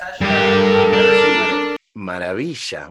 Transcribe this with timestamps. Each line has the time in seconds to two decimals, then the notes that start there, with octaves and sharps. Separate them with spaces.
0.21 G2 G4 A4 A#4
0.93 D4